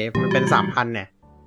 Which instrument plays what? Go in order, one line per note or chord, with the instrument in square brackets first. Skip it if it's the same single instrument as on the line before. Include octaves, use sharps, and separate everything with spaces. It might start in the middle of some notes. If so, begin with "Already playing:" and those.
[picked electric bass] A2 E3 G3 [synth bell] G4
[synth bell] F#4
F4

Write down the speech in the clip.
มันเป็น3,000เนี่ย